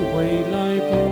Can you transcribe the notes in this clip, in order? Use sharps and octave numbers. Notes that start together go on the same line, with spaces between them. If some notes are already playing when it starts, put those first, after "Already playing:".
Already playing: A2
D3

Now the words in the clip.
未来，不